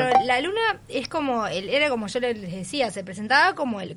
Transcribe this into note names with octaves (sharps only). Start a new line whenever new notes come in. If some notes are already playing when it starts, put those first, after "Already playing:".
F#5 G5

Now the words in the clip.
Claro, la luna es como, el, era como yo les decía, se presentaba como el,